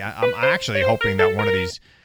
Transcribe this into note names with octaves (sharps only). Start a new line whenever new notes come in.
B4
C5
C#5
C5
A#4
A4
A#4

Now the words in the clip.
I, I'm actually hoping that one of these